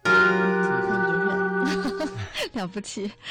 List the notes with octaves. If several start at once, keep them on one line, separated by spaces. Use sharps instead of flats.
F#3 F4 G4 A#4 A#5 D6 F#6